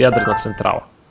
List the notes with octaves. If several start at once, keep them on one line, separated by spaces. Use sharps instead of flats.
F5
G6
E6
A5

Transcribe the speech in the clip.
ядрена централа